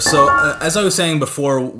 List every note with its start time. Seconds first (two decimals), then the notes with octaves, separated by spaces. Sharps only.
0.06 A6
0.17 C#6
0.27 F6